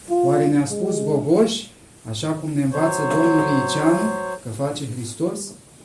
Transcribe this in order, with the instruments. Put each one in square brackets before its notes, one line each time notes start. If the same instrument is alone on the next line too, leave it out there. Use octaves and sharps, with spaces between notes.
[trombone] F4
G#3
[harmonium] F#3 C5 C#5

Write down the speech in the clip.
Oare ne-a spus gogoși, așa cum ne învață Domnul Iceanu, că face Hristos?